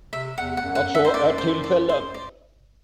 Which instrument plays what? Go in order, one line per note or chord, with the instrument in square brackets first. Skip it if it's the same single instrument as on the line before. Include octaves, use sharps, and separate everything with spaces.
[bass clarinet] C3 [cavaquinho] E5
[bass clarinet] E2 [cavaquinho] F#5
[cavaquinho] F#5
[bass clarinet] F#2
[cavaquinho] F#5
[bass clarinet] F#2
[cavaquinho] E5
C5
D5
C5
D5
C5
D5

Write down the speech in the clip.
at så er tilfellet.